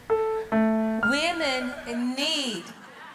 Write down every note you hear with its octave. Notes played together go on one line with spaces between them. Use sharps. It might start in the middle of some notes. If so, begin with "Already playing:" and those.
A4
A3
F6